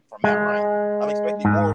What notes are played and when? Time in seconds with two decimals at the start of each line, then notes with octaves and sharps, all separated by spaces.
0.24 G#3
1.45 G#2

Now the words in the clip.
from Matt Ryan. I'm expecting more